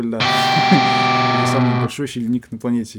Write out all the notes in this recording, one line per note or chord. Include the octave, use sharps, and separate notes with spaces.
B2 G4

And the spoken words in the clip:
льда. это самый большой ледник на планете,